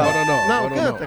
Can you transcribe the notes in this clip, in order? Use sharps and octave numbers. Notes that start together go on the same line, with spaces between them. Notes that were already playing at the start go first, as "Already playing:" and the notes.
A5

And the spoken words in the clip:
Agora não. Não, agora canta, não.